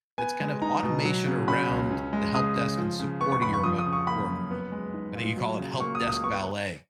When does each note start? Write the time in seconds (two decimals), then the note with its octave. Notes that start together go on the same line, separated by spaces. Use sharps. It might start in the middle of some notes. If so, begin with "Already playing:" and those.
0.18 B3 G#5
0.40 G#3
0.62 D#4 A#5
0.83 B2
1.05 F#3
1.26 C#3
1.48 C#4 B5
1.70 C#2
1.91 C#4
2.13 G#3
2.34 C#3 D#6
2.56 C#3
2.78 F3
2.99 C#3
3.21 B3 C#6
3.32 C#6
3.42 F2 B5
3.53 C#6
3.64 F3 D#6
3.79 D#6
3.86 C#3
3.93 C#6
4.07 A#3 B5
4.29 F#2
4.51 B3
4.72 G#3
4.94 D#4
5.15 A#2
5.37 F#3
5.58 C#3
5.80 A#3 C#6
5.95 D#6
6.02 C#2
6.09 D#6
6.24 B3 C#6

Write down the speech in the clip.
that's kind of automation around the help desk and supporting your remote workers. I think you call it help desk valet.